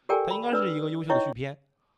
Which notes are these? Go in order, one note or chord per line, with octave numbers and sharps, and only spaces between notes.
G4 A4 A#4 D5 G5 G#5
B5
D4 B4 D5 E6
D#4 E4 C#5 D#5 G5 C#6